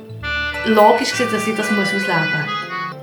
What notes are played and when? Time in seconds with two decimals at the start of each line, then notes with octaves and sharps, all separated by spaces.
0.23 D4
0.52 B4
1.12 G4
1.62 B4
2.47 G#4
2.70 F#4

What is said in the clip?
logisch, dass ich das ausleben muss.